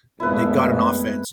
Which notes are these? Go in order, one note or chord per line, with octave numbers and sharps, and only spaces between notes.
A#1 F#2 G#3 A3 B3 C4 E4 B4